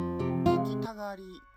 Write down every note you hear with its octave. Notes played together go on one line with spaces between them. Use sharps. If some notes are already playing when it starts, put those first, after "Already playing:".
Already playing: F2 F3
C3 G4
G#3 F4